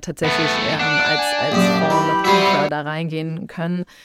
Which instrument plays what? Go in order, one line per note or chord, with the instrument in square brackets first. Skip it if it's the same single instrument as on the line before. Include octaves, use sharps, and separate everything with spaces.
[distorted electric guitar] E2 A3 [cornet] B3
[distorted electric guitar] D4 [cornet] F#5
[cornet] G#5
[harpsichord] A#1 F#2 [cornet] G4
[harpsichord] E3 [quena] B5
[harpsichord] F#3 G3 [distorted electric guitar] C5 E5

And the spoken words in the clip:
tatsächlich ähm, als, als Fonds noch tiefer da reingehen können.